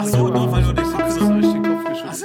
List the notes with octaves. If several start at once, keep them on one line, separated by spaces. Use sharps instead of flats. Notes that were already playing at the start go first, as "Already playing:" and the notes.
Already playing: G#3
B2
B2
B1
E4
E4
G#3
E4
E4
E4